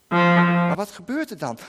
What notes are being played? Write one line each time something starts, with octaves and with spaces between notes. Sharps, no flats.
F3